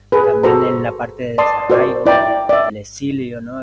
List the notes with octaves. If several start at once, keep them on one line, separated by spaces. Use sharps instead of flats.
G#4 B4
F#4 A4 B4 C5 A#5
D5 A5 C6 D#6
F#4 A#4 C5 D5
E4 D5 G5 A#5
D5 E5